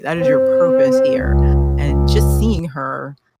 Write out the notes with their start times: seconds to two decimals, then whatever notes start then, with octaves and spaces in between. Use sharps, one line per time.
0.18 C4
1.20 C#2
1.83 C#2